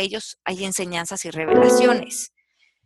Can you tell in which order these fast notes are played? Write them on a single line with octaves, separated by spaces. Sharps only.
F#4 A3 B3 B4 C4